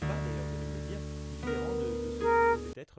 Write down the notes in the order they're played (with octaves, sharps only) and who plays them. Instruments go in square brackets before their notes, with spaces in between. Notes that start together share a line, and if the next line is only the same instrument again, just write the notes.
[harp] D2
B3 A#4
[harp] G#4 [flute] A#4